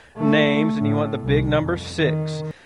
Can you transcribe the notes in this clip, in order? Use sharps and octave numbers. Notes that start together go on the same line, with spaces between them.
A3
A2
C2
F2
D#3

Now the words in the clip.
names, and you want the big number 6.